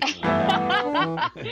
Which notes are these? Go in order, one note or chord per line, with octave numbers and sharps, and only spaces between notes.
G2 E3 A3 B3 E4
D4
E3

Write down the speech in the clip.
what happens.